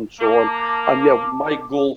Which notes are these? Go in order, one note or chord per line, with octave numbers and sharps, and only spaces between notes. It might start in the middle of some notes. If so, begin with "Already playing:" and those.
A#3 A5 D6